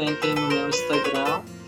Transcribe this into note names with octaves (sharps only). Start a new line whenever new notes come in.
A#4 C5
A4 B4
A4 B4
A#4 C5
B4 C#5
A#4 C5
B4 C#5
B4 C#5
A4 B4